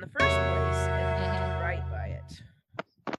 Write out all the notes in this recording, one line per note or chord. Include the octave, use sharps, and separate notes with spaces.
E2 C3 F#3 A#4 C#5 E5